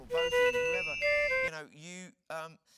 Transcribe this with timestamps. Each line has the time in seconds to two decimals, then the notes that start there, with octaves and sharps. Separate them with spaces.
0.11 B4
0.18 F7
0.31 B4
0.46 E7
0.53 B4
0.66 E7
0.74 D7
1.02 D5 C7
1.29 C5 C7